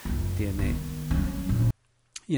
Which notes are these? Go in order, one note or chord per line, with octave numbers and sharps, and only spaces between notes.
C#2 F#2
D#3 B3
F#3 C#4
A#1 A#2